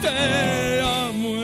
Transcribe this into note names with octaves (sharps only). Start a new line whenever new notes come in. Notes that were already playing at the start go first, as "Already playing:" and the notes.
E2 B2 F#4